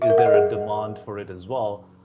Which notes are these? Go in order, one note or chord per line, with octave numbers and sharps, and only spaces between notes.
E5
A#4
F#5
D#5
G#4